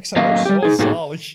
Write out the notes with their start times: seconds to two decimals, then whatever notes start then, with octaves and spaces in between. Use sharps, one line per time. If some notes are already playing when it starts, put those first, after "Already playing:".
0.16 F#3 A3 A#3 C#4 D#5 F5
0.46 G3 G4
0.63 D#4 G#4
0.79 A2 A#3 D#4 F#4 G#4 A4